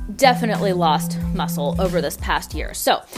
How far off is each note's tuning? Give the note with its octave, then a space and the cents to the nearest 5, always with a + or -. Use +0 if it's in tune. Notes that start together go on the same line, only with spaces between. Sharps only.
F3 -45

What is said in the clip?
definitely lost muscle over this past year. So